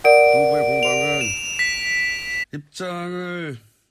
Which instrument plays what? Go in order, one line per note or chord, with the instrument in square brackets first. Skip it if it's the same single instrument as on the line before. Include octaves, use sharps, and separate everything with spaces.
[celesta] A#4 D5 F#5 [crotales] D7
[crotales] F7
E7
B6